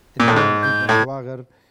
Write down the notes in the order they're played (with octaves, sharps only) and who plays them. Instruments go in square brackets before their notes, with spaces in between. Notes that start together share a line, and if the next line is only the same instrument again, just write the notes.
[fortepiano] A#2
A2
G#2
[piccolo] G6
[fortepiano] A2 [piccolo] G#6